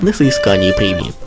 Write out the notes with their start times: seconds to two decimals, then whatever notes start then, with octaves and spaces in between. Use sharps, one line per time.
0.23 D5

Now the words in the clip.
на соискание премии.